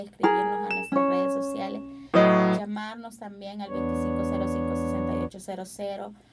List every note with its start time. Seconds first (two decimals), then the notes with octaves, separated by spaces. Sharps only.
0.23 G#4 A#4 A#5
0.71 E7
0.92 C#4 C#5
2.14 A2 F#3 B4 D#5
3.68 E2 B3 D4 C#5